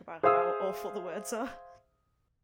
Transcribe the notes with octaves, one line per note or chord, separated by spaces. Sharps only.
G#4 C5 E5 F5 D#6 E6